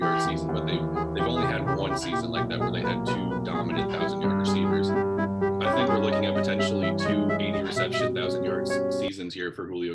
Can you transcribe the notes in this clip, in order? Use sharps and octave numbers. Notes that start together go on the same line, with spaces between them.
E3 G4
D#2
D#2
E3
D#2 G#4
E3 G4
G#4
C#3 G4
C#3 G4
E4 G4
A#2 G4
B1 G4
B1 G#4
A#3 B4
B1 B4
A#3 B4
A#2 G#4
E4
G3 G4
G3 E4
G2
G2 G#4
G#4
G3 G4
E4
G2 G4
G2 E4
G3 G4
C#4 G4
E4
G4
G2 G#4
C#4 D#5
G2 D#5
G2 E5
E3 E5
C#5
G#3 D#5
G#3 E5
G3 D#5
B2 E5
E5
B2 D#5
C#4
G3
C#4 C#5